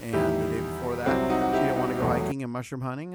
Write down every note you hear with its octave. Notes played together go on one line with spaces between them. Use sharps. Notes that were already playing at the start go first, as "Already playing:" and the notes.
E2 D#3 G3 E4 G4
C2 C3 F#3 C4 E4
D#4 F#4
F#4
E4 G4
D#4 F#4
E1 E2 B2 F#3 A3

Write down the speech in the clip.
And the day before that, she didn't want to go hiking and mushroom hunting.